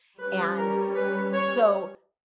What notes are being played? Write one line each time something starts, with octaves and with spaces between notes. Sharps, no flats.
G3 C#4 B4
A#4
B4
C#5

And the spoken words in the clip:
And so,